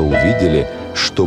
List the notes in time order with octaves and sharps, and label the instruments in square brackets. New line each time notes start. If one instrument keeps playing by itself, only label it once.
[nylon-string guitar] B4 D#5 E5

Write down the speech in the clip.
увидели, что